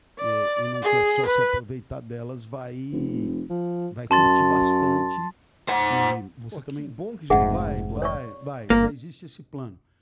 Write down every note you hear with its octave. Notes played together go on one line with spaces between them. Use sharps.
D5
G#4
B4
F1
F3
F#2 A5 C6 A6
C5 F#5
F1 G#2 G#4 E5 F#5
C#5 D5 C#6
G1 A#3